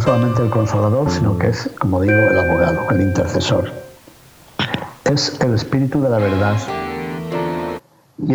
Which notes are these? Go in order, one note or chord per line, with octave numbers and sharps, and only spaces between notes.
C5 D5 D6
F2 A4
F#4 C5 G6 D7
C4 C#4 F4 E5 G#5
E2 D3 A3 G4 A#4
D3 C4 F4 A4 D5 A#5